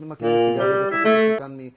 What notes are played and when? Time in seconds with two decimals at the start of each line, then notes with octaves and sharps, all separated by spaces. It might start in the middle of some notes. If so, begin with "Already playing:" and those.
0.22 A#2
0.59 G3
0.91 E4
1.05 A3